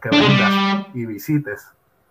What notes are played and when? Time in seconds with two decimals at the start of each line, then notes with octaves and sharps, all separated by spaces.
0.13 D4
0.21 G#3
0.29 G3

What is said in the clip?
que vengas y visites,